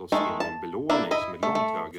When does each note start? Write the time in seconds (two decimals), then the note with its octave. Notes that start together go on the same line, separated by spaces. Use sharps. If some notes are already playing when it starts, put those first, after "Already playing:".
0.12 D#3 G#3 A3
0.40 A5
0.90 A#3 D4 E4
1.11 E4 D#5
1.43 A3
1.55 A3